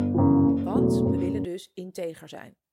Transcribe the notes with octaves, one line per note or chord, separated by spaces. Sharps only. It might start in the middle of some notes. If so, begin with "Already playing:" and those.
Already playing: G1
F#2 C#3 E3
F#1
E2 B2 F#3 A3
F#2